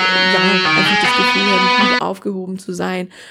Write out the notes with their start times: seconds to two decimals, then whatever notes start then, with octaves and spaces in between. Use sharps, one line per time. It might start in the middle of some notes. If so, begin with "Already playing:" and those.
Already playing: F#3
0.66 D#3
0.85 G#3
1.04 B3
1.82 B3